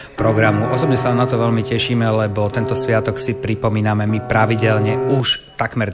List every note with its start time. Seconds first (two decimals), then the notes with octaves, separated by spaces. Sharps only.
0.18 D#2 D#3
0.44 B2
0.70 C3
0.96 C3
2.52 C3
4.09 B2
4.35 B2
4.61 C3
4.87 C3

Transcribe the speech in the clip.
programu. Osobne sa na to veľmi tešíme, lebo tento sviatok si pripomíname my pravidelne už takmer